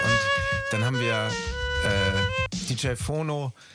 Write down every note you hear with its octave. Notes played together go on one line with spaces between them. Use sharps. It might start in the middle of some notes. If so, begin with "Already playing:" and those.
Already playing: C#5
C5
B4
B4
C5
B4
A#4
B4
C5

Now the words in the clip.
und dann haben wir äh, DJ Phono